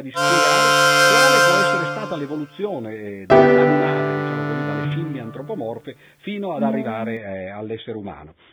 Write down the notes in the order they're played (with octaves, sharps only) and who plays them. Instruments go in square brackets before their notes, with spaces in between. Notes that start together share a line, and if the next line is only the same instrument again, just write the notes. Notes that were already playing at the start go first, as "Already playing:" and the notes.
[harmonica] D3 C5 F5
[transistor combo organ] D3 [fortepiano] B3 G4 E5
[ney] A3